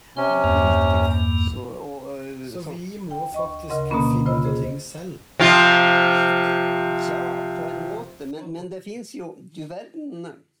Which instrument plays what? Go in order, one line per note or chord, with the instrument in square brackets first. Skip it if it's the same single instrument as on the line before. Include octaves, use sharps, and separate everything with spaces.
[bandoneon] C3 C#4 [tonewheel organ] C4
[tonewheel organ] E2 G2 A#3
[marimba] G5
D2 D#5 C#6
D2 C#3 A#4 D#5 F#5 C6
B2 D3 A#3 C#4 B5
C#3 F4 C5 D#5 B5 E6
G#4 C5
[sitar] C3 F3 F4